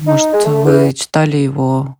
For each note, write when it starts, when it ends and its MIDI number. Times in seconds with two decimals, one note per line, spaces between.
0.07 0.29 63
0.33 0.41 56
0.45 0.60 57
0.65 0.83 40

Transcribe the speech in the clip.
Может, вы читали его?